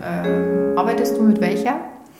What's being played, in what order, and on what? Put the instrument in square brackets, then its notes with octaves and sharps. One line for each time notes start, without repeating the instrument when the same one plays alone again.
[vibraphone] G#3 C#4 G#4 C#5